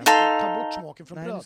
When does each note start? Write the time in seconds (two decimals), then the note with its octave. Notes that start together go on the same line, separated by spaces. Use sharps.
0.06 D#4 A4 F5 C6